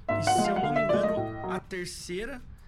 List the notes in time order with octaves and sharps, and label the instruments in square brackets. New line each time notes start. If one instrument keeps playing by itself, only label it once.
[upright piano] G#2 E5
F#5
F3 G#3
F5
F#5
D3 F5
E5
F3 G#3 D5
D#5
A2
F#3